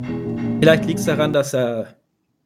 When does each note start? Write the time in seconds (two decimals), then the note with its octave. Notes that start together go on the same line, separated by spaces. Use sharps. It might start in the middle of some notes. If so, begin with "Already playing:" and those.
Already playing: B2
0.08 E2
0.25 A#1
0.42 A#1
0.59 C#2
0.76 G3
0.93 A#1
1.10 F3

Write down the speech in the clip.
vielleicht liegt es daran, dass er